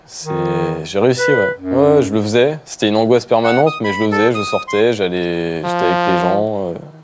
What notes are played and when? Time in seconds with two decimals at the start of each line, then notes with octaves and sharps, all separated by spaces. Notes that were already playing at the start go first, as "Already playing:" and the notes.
0.23 D#3
1.18 B4
1.57 F#2
3.44 F#5
3.67 D#6
3.84 B5
4.12 A4
4.35 D#6
4.68 C6
5.64 F3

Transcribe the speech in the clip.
J'ai réussi, ouais. Ouais, je le faisais. C'était une angoisse permanente, mais je le faisais. Je sortais, j'allais, j'étais avec les gens, euh,